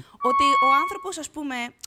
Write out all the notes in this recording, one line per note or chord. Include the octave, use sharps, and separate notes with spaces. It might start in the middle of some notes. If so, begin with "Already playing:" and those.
C#6